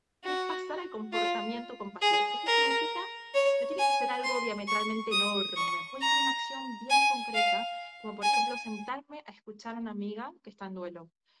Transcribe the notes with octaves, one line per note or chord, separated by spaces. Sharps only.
F#4
F4
G#4
A#4
C#5
G#5
C6
C#6
D#6
C#6
A#5
G#5
F5
G#5